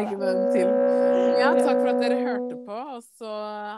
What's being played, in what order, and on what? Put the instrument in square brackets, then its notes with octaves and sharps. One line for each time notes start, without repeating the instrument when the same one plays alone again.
[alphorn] B3 [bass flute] C#5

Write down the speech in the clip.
Legge den til. Men ja, takk for at dere hørte på, og så